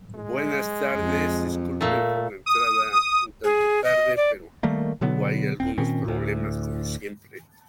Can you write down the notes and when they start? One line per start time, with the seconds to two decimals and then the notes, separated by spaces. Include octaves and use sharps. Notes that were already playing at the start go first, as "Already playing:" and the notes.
0.14 G#3
0.93 F2
1.81 A#2 A3
2.46 D#6
2.92 D#6
3.44 G#4
3.84 D#5
4.16 D5
4.63 D#3 G3 A3 A#3
5.01 B2 D3 F#3 B3
5.60 D#1 C4
5.78 A#2 D#3 C4 C#4
6.04 D2 A2